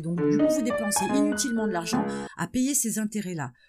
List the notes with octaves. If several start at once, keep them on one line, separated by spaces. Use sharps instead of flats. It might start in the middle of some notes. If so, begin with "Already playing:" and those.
D3
D#4
D5
G#5
G#3
F#6
A3
C#2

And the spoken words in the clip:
Donc du coup vous dépensez inutilement de l'argent à payer ces intérêts-là.